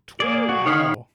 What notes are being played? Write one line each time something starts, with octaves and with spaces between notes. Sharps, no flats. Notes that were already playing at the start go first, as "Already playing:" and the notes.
A#3 G#4 D5
F#4
D#3 C#5 F5 B5